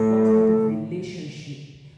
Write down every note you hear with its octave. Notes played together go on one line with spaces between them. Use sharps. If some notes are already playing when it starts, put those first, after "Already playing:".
Already playing: A2 A4